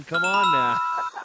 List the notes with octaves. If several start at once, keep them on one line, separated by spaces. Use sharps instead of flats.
F6
E7
B5
E6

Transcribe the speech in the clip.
That. Come on now.